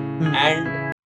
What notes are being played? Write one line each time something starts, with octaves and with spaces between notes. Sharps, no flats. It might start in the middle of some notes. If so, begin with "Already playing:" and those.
Already playing: A2 C#3
G#4
C#3 E3 E4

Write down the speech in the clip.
Mm-hmm. And